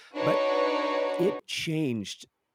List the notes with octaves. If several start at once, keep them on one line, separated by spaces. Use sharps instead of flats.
D4 D#4 F#4 B4 C#5